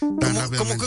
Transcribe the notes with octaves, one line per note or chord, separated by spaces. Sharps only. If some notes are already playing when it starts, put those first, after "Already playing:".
D4
G3
D#4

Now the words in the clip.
rápidamente.